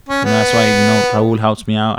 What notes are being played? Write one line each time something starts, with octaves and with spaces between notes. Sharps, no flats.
C#4
B3